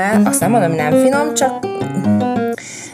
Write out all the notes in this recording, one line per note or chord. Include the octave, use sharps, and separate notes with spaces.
G#3
C#4
C#3
B3
C4
A#3
B3
G4
C#3
G#2
B3
A#3